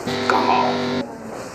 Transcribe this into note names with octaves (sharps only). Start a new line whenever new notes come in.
B3 G4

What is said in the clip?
港澳。